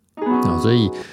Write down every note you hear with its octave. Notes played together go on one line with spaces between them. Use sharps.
F#3 B3 C#4 D#4 G#4